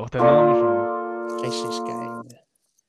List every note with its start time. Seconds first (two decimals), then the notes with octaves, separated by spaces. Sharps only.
0.18 A#3 F4 A4 D5